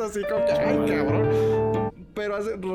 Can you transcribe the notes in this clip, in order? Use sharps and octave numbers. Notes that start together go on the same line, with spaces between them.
D5
A#3
D2
G#3
F#6
A2
G4
A5
G3